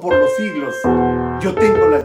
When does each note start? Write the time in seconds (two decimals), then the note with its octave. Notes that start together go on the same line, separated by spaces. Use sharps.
0.11 C5
0.84 E2 B2
1.57 A4
1.75 A4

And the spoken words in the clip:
por los siglos. Yo tengo las